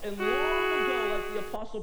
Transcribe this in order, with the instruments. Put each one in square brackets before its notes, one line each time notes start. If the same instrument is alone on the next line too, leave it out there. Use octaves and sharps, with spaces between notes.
[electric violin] F#4 G#4